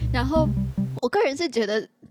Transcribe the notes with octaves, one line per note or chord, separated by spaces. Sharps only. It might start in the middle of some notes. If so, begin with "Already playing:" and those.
Already playing: C2 A#2
C2 C3 B3
G#3
G3
C3 G3